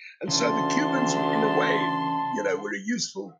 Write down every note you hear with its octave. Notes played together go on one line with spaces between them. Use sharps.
D2 C#3 E3 C#4 A5 C6